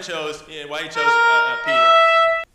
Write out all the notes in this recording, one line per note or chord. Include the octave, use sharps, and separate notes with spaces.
A#4
E5